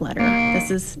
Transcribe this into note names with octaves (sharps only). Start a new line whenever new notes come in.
A#3